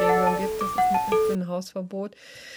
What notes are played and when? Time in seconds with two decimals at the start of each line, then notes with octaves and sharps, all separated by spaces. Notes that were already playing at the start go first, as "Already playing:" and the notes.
Already playing: A4 D5
0.09 F#5
0.27 A5
0.43 A4
0.61 D6
0.78 F#5
0.94 A5
1.12 A4